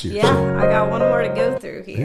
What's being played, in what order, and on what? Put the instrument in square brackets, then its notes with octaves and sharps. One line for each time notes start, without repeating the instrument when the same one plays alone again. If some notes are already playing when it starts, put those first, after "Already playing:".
[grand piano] F#2 C#3 A#4 C#5
C5 D#5
C5 D#5
C5